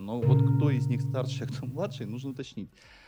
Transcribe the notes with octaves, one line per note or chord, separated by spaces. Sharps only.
A#2 C#3 A#4